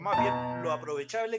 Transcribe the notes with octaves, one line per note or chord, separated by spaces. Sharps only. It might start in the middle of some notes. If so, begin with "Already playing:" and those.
A5
B2 A#5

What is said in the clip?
más bien lo aprovechable